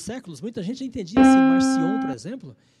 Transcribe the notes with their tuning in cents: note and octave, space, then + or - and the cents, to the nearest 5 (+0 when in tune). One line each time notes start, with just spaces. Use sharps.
C4 +20